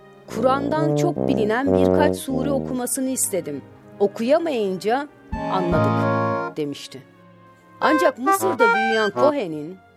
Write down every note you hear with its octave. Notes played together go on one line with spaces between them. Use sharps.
A#1
D3
C2
F#2
D#2
E3 G#3 A#3 C#4 A5
A2 A3 F4 A#4 D#5
C#5
C5
G4
A2
A#4
G5
G6
B2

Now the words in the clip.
Kur'an'dan çok bilinen birkaç sure okumasını istedim. Okuyamayınca anladık demişti. Ancak Mısır'da büyüyen Cohen'in